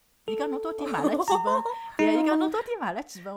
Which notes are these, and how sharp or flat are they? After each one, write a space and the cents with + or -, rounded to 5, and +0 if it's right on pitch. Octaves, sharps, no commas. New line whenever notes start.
A4 +0
A#5 -30
D#4 +15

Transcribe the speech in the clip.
伊讲侬到底买了几本？对啊，伊讲侬到底买了几本？